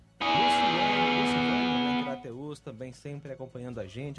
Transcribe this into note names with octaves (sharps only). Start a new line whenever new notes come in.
B3 G#4